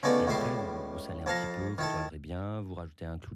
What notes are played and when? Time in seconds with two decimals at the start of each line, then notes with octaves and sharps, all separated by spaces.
0.03 C#3 G#3 A3 B3 D#4 D5
0.27 C#2 A2 G3 E5 C6 D6
1.26 F2 A4 F5 A#5
1.78 D#3 E4 A4